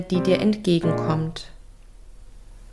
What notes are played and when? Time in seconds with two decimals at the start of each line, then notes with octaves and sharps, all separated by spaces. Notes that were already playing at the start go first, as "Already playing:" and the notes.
0.14 C3 G3 C4
0.83 A#2 G#3 D4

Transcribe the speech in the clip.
die dir entgegenkommt.